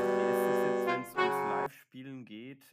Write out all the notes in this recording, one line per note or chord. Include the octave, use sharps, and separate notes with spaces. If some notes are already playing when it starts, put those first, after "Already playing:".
Already playing: B2 G3
F4
C#3 F#3 F#4